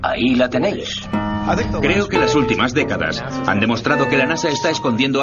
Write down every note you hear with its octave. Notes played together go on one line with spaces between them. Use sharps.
G#2
A4
A1 C#3 C#4 D5
C4
B3 A5
A#5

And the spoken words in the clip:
ahí la tenéis. Creo que las últimas décadas han demostrado que la NASA está escondiendo